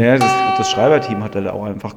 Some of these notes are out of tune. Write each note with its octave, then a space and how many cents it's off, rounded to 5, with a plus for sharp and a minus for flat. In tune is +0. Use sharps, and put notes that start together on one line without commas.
G4 -40